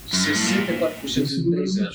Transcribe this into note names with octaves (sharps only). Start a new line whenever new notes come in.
F#2
G2
A2
A#2